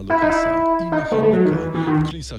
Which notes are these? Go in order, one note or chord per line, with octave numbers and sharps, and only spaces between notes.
E4
D#4
E4
D#4
A3
A3
F#3
D#3
E3
E3
D#3